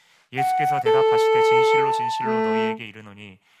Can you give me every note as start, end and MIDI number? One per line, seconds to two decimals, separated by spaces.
0.38 0.81 78
0.86 2.05 69
0.86 2.72 81
2.25 2.73 57